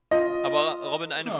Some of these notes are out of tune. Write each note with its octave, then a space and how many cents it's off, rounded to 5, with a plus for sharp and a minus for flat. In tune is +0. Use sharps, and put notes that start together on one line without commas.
F4 +0 D#5 +0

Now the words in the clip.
Aber Robin, eine Ja.